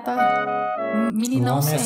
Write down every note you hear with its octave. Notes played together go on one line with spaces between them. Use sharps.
C#3 G#3 B3 D#5 F#5
D#5 F#5
A#2 G#3 C#4 C#5 E5